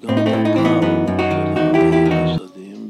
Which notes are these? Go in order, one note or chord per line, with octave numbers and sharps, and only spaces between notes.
A2 C4
D#4
A3 C4
A2
D#4
E3 C4
B3 D#4
F#2 B3 D#4
F#2
D#4 F#4
D#3
E2 D#4 F#4
E4 G4
E2
E4 G4
D#3
D#4 F#4